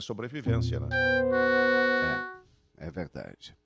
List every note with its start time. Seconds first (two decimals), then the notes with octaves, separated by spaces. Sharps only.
0.46 E2 A#2 C4
0.92 B3 C5 G5
1.33 F#4